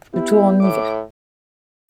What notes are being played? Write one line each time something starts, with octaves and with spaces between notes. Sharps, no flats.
B3 E4 G4
A2 D6